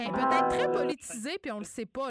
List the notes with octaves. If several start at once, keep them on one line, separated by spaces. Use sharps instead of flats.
E3
C3
C4
B2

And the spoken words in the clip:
Ben, peut-être très politisé, puis on le sait pas.